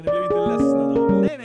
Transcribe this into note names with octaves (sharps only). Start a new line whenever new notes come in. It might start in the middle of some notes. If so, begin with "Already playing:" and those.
D5
G#4
A#3
C#4
A#4
G3